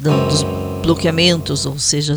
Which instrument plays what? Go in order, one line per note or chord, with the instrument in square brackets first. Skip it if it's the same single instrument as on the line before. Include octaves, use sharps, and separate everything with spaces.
[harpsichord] C#2 F#2 E3 C4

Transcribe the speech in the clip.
não, dos bloqueamentos, ou seja,